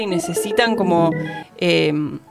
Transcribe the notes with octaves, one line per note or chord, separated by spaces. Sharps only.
E4
F5
A4
A4
A#3
G3
D#3
B4
G#5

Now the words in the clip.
y necesitan como eh,